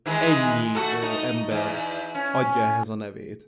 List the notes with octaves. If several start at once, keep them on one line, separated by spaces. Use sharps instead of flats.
D#3 E3 G#3
A3 F#4 A4
D#4
E2
C#4